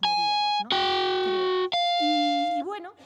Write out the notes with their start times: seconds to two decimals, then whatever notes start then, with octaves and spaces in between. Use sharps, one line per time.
0.05 G#5
0.72 F#4 G5
1.73 F5